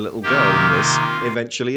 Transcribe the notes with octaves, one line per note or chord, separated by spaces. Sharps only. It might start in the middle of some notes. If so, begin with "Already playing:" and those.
C3 D#3 A#3 G4
F4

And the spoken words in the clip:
little girl in this, eventually